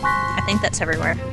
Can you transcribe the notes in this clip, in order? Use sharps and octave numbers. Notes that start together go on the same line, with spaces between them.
G#5 C6 C#6 F#6 A#6 B6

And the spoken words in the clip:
I think that's everywhere.